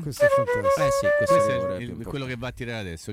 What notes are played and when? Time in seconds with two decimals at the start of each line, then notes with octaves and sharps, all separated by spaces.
0.20 D5
0.30 C#5
0.46 B4
0.63 C#5
0.79 C#5
1.03 D5
1.28 C#5